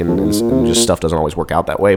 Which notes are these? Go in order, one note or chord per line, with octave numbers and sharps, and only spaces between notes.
F2
G2
G#2
A#2
C3
A#2
A#2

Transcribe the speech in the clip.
and, and, and just stuff doesn't always work out that way.